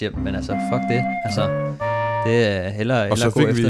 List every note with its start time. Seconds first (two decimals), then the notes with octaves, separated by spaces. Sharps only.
0.14 C#2 G2 C4
0.50 G3 C4 C#4 F5
1.36 D3 A3 C#5
1.81 A2 D5 A#5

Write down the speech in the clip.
hjem, men altså, fuck det. Altså, det er hellere, Og så, fik efter.